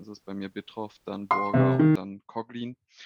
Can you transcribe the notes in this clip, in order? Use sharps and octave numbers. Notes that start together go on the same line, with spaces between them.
C6
C3
D#3